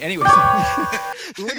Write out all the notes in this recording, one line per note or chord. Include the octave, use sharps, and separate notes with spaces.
B4 C#5 D5 G5